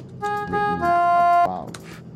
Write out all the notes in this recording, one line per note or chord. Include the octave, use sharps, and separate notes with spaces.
G#4
G#4
F4